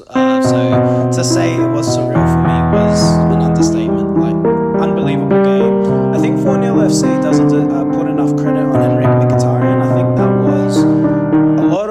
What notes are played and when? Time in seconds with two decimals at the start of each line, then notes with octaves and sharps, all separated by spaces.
0.15 C4
0.44 B2
0.72 B2
1.01 B2
1.30 E4
1.58 E4
1.87 B2
2.15 E2
2.45 E2
2.73 G#3
3.01 E2
3.30 G#3
3.59 E3
3.87 G3
4.16 E3
4.45 A#3
4.74 G3
5.02 C#3
5.31 G3
5.60 A#3
5.88 C3
6.17 D#3
6.46 G3
6.74 D#3
7.03 C4
7.31 D3
7.60 D3
7.90 C4
8.18 D3
8.46 C4
8.74 B2
9.04 B2
9.33 B2
9.61 C4
9.90 B2
10.18 G3
10.47 D4
10.76 D#3
11.04 D4
11.32 D#3
11.62 D#3